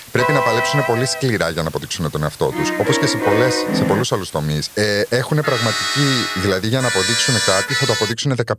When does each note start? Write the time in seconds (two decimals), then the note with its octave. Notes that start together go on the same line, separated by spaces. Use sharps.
0.19 B4 C5 E5 G5 B5
2.51 F#3 D#4 F4
2.82 C4 D4 E4 A#4 C#5
3.18 D#4 F#4 B4 C5
3.65 D3 E3 F#3 G#3 C4
5.43 D4 D#4 F#4 G#4 D#5 E5
6.81 A#3 B4 D5
7.68 A4 B4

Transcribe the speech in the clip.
Πρέπει να παλέψουν πολύ σκληρά για να αποδείξουν τον εαυτό τους. Όπως και σε, πολλές, σε πολλούς άλλους τομείς. Ε, έχουν πραγματική. Δηλαδή, για να αποδείξουν κάτι, θα το αποδείξουν